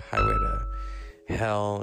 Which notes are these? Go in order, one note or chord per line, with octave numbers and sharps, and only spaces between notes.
G1 E6